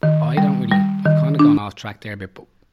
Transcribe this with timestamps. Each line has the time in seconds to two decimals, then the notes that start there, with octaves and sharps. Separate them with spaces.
0.03 D#3
0.37 G3
0.71 G3
1.06 D#3
1.39 D4